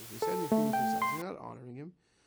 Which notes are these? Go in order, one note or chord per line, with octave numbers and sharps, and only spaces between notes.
A4
A3
G5
C6